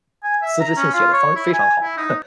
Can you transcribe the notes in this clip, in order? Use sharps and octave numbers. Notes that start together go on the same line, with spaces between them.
G#5
E5
A#5
C#4
F4
C#5
E4
G#5
E4
D#4